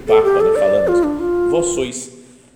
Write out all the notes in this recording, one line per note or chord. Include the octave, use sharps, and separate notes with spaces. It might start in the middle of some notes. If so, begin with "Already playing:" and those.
A4
G4
A4
D5
F4
D4
F4